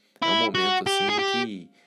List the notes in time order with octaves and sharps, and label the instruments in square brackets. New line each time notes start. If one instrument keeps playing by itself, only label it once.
[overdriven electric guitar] E4
F#4
G4
G#4
G4